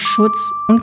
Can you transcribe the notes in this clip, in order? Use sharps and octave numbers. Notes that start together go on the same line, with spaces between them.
D6